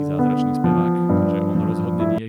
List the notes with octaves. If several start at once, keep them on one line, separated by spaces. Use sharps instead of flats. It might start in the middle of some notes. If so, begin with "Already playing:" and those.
Already playing: D3
B3
F3
G2
F3
E4